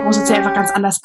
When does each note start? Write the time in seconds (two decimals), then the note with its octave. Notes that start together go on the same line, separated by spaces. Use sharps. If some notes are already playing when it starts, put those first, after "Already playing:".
Already playing: C#4
0.27 G4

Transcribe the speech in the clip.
große Zeh einfach ganz anders